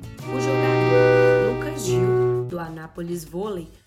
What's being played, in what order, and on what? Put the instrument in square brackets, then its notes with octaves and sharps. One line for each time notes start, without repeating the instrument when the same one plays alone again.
[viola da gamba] B2 D#4 G4
[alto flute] B4
[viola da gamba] B2 [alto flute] F#4